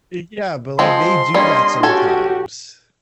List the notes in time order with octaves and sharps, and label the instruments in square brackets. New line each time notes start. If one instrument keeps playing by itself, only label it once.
[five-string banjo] F3 G#3 C4 [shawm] C6
[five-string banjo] G3 A#3 C#4 [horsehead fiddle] D4 D#5
[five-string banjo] C#4 A4 G#5 [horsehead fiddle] F#4 G4